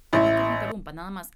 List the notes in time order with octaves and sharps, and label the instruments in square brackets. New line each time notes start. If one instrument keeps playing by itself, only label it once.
[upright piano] A1 E4